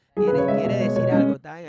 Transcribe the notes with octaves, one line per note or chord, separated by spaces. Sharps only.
F#3 G#4
B4
C#3
C#5
G#3 E5
B2
G#3 C#5
B2 C#5
G#3 C#4